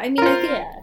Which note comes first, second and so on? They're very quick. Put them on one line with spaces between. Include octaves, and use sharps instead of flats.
A#4 F4 C5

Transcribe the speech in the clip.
I mean, I think Yeah.